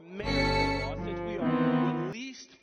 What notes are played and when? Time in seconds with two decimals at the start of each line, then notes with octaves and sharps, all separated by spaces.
0.24 G1 C#4 A4 B6 C#7
0.95 F3
1.39 D#3 E3 B3 C4